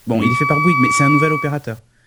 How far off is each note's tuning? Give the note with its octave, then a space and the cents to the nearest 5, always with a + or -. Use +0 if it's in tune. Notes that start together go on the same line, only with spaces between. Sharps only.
D6 -45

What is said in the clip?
Bon, il est fait par Bouygues, mais c'est un nouvel opérateur.